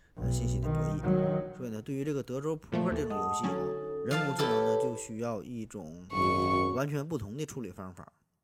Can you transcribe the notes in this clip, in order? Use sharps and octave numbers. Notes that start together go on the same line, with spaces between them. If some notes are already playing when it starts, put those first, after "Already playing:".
B1
D#3
D#3 F#3
A#2 F3 A3
D#2 A4 E5
G#3 F#5 A5 D#6
D3 F#3 C#4 D#4 A4
F3 F5 A5
E4 G4 A4 B4 C#5
G#1 F#2 C#6